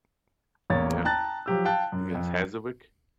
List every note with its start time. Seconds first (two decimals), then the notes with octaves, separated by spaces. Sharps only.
0.70 A1 E2 A#3 C#5 A6
1.05 G5 A5 A#5 F#6 A6
1.46 F3 F#3 G4 E6
1.65 F5 G5 A5 F#6
1.92 F#2
2.14 F2